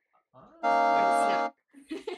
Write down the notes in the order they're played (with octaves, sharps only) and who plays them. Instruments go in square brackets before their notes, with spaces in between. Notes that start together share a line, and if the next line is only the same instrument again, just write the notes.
[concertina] A#3 C#4 D#4 F5